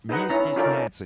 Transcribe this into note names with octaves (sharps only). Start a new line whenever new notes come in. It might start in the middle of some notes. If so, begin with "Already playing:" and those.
D#4 G#4 B4 D#5 F#5
C#4 E4 A#5
C#4 D#4 F4 A4 A#4 D5